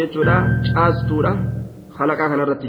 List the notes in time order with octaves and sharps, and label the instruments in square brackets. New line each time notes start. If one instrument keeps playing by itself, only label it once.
[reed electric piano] D#2 A#2 C#3 F#3 G6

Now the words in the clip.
jechuudha caastuudha halaqaa kanarratti